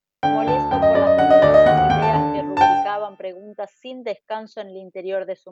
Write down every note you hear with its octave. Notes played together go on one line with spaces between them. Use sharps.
D3 G5
D2 A5
F#2 G5
D#5
F#2 D5
D#5
D3 F#5
D#5
D2 D5
D#5
D#2 F#5
F#5
D#2 G5
A5
D3
D3
A5
G5